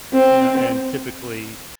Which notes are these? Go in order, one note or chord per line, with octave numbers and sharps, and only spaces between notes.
C4